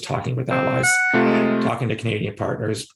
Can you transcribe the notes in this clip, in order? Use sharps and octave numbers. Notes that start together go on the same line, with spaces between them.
C4
F#5
C3 A3 F4
G#3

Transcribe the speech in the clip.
talking with allies, talking to Canadian partners.